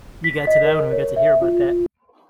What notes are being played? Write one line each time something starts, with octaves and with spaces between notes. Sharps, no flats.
B6
D#5
A#4
C#5
E5
F4